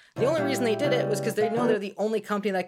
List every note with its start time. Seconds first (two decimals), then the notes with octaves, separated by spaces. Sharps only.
0.16 F2 C#3 F3 D#5 F#5
0.37 A#2 G3 E4 G4
0.84 C#3 G3 G#3 B3
1.40 G#3 F5
1.56 D3 D#3 F3 G3 A#3 B3